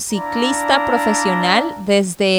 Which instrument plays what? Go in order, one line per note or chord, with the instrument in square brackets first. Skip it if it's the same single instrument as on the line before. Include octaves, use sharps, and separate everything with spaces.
[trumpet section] D4 E4 D5 F5 A#5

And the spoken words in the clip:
ciclista profesional desde